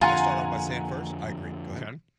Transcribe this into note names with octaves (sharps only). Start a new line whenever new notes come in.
F2 D3 F4 F#5 G#5 A#5